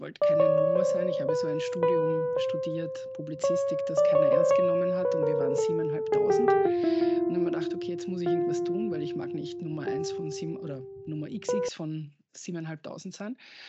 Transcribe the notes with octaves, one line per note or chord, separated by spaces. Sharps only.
D5
C#5
C#5
C5
B4
B4
C5
C#5
D5
C#5
C5
C#5
B4
A#4
A4
A4
G#4
G4
G4
F4
E4
F4
F4
G4
B4